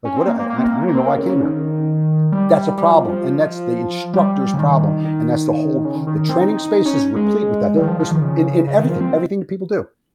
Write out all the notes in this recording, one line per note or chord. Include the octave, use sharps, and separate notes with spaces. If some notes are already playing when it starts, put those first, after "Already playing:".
C#4
C4
A#3
A#3
A#3
C4
A#3
A#3
C4
A#3
C#3
C#3
D#3
G3
G3
F3
F3
G3
G3
C#3
D#3
D#3
C#3
D#3
D#3
D#3
C4
D#4
C#4
G#3
G3
D#3
F3
F3
D#3
C#3
C#3
D#3
F3
C4